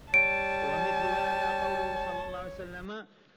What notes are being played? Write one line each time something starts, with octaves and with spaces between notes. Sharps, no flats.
G3 C#5 A5 D7